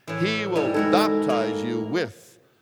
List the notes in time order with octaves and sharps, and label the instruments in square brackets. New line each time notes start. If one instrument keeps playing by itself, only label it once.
[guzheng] A2 E3
[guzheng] G#2 G3 [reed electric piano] E4
[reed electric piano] G#3 D#4 A4 [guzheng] E4 F#4 A#4
[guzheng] A#3 A#4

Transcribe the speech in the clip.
He will baptize you with